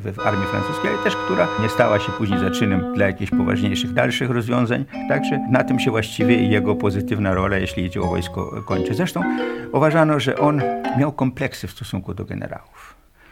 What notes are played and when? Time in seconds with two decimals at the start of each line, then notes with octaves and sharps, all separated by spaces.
0.18 G#2 B4 D#6
2.32 B3
3.32 B3
4.92 A3 C4 D5 D#5 G5
6.20 B3
7.32 D2 C#5
7.99 F2 F3 F4 C#5 G#5
8.38 C#6
8.70 C4 D4 F#4 A#4
9.22 B3 D#4 F4
9.38 F4 A#4 B4
9.91 E5
10.37 G4 B4 E5
10.60 A#3 G4 B4 F5
10.84 C4 C#4 D5 E5 G5 G#5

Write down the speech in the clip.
w armii francuskiej, ale też która nie stała się później zaczynem dla jakichś poważniejszych dalszych rozwiązań. Także na tym się właściwie jego pozytywna rola, jeśli idzie o wojsko, kończy. Zresztą uważano, że on miał kompleksy w stosunku do generałów